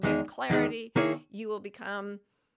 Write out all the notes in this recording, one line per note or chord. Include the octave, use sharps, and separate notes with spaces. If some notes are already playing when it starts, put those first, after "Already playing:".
E2 D#3 G#3 D#4
E2 D#3 G#3 D#4
D#3 A#3 E4 G#4 C#5